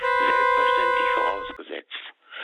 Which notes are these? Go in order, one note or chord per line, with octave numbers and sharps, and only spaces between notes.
B4 C5